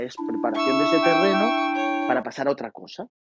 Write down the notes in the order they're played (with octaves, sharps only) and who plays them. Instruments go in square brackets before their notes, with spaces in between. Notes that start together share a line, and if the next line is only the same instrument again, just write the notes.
[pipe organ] D4 E4
[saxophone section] E5 [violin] C#6 E6
[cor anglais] G5
G5
[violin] C#5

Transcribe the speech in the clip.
Es preparación de ese terreno para pasar a otra cosa,